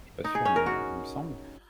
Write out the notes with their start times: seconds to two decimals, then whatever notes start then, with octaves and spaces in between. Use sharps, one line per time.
0.24 D#4
0.35 G#4
0.45 C#4
0.56 A#4
0.66 F#4